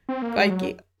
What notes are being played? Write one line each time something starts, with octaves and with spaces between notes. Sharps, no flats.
C4
A#3
G#3
F#3